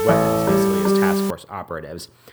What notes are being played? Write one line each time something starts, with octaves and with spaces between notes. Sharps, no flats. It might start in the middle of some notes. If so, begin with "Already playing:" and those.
Already playing: A4
A1
G3
G3